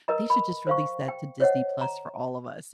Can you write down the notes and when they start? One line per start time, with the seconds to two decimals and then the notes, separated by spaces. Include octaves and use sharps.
0.08 A#4 B4 D#5 A#5
0.30 B5
0.67 C5 F5 C#6
1.08 G5
1.40 C5 C#5 D#5 F#5
1.81 A#5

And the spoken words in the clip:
they should just release that to Disney Plus for all of us.